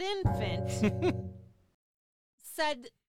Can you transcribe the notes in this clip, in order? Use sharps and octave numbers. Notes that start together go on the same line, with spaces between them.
F#2 A#2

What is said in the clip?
infant, said,